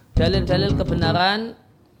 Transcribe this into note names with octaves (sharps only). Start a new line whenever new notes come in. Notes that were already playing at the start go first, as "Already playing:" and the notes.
B1 F#2 A2 B3
C2 B2 F3
F#2 C#3 E3
G#1 E2 A2 C#3
D2 C3
G#2 D3 E3 G#3